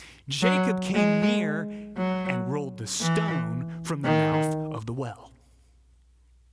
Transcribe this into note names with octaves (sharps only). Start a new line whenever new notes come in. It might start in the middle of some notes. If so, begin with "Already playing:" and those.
F#3
G#3
F#3
E3
D#3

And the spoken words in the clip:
Jacob came near and rolled the stone from the mouth of the well.